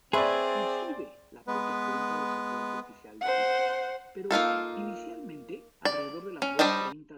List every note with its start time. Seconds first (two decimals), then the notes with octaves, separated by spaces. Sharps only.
0.13 C4 G#4 B4 C#5 D5 E5 C6
1.47 G#3 B3 B4
3.21 C5 F#5
4.31 A#3 D#4 F4 A4
5.85 D5
6.42 C#4
6.59 G3 D4 C5 D5 D#5